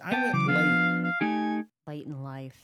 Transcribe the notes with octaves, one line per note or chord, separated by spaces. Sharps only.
B3 G5 A5
C#3 E3 F#3 D6
F3 B3 D4 F5
F5
A3 D#4 G4 G#5